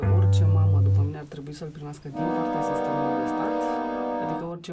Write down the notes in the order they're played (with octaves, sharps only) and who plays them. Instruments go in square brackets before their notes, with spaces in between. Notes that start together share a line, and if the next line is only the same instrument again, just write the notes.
[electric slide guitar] G2
[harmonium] G3 A#3 B3 D#4